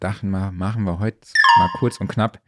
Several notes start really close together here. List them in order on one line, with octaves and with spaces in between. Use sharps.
A6 G#6 C6 A#5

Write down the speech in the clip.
dachten wir, machen wir heute mal kurz und knapp.